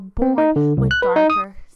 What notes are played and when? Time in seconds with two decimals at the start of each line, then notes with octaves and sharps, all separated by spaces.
0.22 C4
0.38 D#4
0.56 D3
0.77 C2
0.91 F#6
1.02 B4
1.16 D#4
1.30 D#6